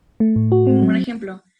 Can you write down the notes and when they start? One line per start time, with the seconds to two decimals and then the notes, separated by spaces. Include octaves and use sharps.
0.20 A3
0.36 A2
0.52 F#4
0.67 C4
0.82 F#3